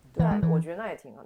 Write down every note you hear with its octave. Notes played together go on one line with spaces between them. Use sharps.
E3
G#3
E3